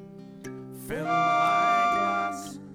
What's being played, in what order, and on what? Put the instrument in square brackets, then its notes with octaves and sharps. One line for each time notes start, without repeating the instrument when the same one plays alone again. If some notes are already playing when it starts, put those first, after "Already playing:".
[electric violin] F5 D6